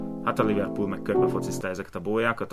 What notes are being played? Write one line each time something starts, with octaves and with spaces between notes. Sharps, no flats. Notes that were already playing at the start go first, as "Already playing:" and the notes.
Already playing: E3 G#3 C4
E3 A3 C4 E4 G4
C3 F3 A3 D4 F#4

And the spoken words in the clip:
hát a Liverpool meg körbefocizta ezeket a bójákat.